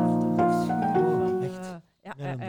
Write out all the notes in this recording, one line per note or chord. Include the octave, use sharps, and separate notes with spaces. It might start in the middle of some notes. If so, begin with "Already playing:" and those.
Already playing: A#2 F3 A#3 D#4
F4 F5
F#5
G5
F#4 F#5